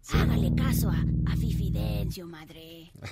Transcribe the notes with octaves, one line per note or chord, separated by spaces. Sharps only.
A#1 D#2